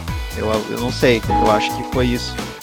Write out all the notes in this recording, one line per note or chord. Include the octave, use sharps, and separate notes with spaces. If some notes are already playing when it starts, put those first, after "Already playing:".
B3 D#4 A4 G#5